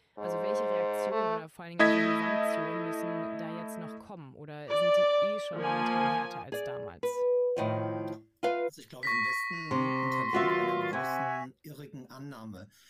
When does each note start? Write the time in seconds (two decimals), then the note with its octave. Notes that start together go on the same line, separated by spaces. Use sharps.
0.18 G#2 C5
1.11 A3
1.79 A3 E4 D#5 G#6 B6
4.70 D5
5.56 F3 A#3 G#5
6.52 G#4 D5
7.03 B4
7.57 A2 D#3 F3
8.43 F4 B4 F5
9.03 C#6 A#6 B6
9.71 C3 C6
10.33 D#3 F#3 B3 F4 F#4 E5
10.93 C3 E5 F#5 G#5